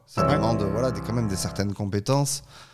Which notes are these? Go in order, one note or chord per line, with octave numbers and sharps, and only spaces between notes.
C2 E3 C4 C#5 E6